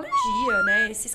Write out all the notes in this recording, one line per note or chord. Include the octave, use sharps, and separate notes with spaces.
C#6
B5
F6
G#6